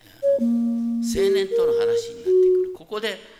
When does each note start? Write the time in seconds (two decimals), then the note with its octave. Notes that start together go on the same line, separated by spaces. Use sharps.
0.23 C#5
0.40 A#3
1.16 G4
1.51 A#4
2.26 F#4